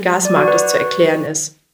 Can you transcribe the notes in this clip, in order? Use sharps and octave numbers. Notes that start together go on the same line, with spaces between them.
D5
F#4
B4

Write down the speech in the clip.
Gasmarktes zu erklären ist?